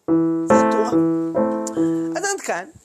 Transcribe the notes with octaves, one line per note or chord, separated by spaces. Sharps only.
E3
A3 C4 E4
E3
A3 C4 E4
E3